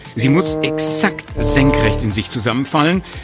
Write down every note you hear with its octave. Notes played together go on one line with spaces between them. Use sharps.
D#3
D1 D3